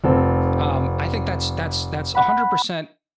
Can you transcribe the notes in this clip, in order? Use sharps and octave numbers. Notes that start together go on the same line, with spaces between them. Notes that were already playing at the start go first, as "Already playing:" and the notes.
F1 C4 A4
F#5 B5